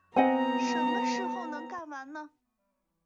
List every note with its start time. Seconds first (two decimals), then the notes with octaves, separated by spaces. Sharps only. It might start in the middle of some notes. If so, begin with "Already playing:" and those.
0.16 B3 C4 D#5 F#5 G#5 A#5